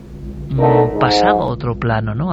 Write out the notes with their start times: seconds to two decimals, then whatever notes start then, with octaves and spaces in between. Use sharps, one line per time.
0.59 B1 D3 A3 D#4 A#4
0.94 G#2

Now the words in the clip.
mm, pasaba a otro plano, ¿no?